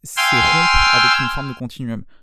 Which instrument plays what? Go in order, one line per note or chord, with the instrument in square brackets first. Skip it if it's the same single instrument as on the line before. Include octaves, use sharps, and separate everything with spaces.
[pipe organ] F5 G5 G#5 C6 E6